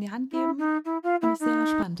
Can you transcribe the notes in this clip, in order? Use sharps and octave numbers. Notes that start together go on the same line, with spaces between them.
E4
D#4
E4
F4
E4
D#4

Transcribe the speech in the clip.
die Hand geben. Fand ich sehr spannend.